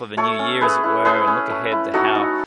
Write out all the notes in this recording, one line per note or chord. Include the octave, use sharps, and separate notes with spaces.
A3 A4 C#5
C#4
A3 G#4 B4
E4
A3 G#4 B4
C#4
A3
E4
D#4 F#4 A4
D#4